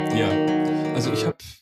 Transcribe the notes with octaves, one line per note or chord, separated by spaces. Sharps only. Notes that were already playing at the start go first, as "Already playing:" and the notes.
Already playing: D#3 F#3
A#3
D#3
F#3
D#3
A#3
A2